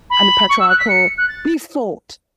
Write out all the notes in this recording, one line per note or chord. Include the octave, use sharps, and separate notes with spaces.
B5
C#6
E6
F#6
B6
C#7
F#6
A6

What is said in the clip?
and patriarchal default